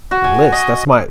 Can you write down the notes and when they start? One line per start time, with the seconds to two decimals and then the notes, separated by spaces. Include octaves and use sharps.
0.11 F#4
0.24 G#5
0.52 D#5